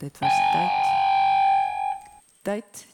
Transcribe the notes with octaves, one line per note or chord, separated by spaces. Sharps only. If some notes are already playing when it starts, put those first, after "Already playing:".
G5 G#5